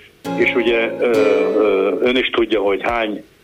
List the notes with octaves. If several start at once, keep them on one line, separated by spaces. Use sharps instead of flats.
A#2 F3 C#4 G#4 C5
C#4 A4 B4 D5 D#5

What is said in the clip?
és ugye ön is tudja, hogy hány,